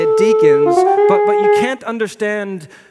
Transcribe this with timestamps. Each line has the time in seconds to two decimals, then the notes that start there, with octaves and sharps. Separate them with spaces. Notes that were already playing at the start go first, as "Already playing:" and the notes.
Already playing: A4
0.66 F4
0.76 F#4
0.86 G4
0.97 G#4
1.44 G#4